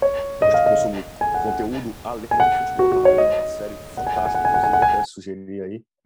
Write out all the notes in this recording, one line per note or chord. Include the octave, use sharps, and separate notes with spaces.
C#5
D#5
F5
D#5
G#5
F#5
F#5
G#5
F#5
F#4
F#4
C#5
D#5
F#5
G#5
F#5
G#5
F#5
G#5
F#5
G#5
F#5
G#5